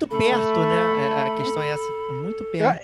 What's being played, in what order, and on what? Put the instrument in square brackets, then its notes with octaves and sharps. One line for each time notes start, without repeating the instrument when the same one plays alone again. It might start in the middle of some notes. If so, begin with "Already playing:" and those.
[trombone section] A3 [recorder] A4 [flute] B5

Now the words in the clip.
Tá muito perto, né? É, a questão muito... é essa. É muito perto.